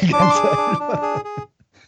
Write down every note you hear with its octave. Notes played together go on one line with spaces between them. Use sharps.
D4 D6
C6
G#4 D6
D4
D4
G#4
G#4